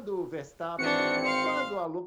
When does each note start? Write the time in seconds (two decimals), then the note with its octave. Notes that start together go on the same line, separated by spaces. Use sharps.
0.79 G#1 E3 C4 D4 F#4 C#7
1.26 F5 C6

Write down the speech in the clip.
do Verstappen, fã do Alonso.